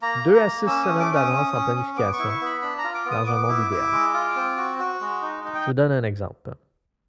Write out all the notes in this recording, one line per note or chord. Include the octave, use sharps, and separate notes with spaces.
A#3 A#5
A#3
A#5
A#3
C#4 E6
D#6
A3
D6
C#4
D#6
C#4
C#4
C#4
B3 D6
C#6
E4
C#6
B3
B5
D4 B5
A#5
F4
D6
B3
D#6
B3 D6
E4
E4
G#3
F4
C4
F#4
F#4
G#3
D#4
D#4
G5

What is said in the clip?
Deux à six semaines d'avance en planification dans un monde idéal. Je vous donne un exemple.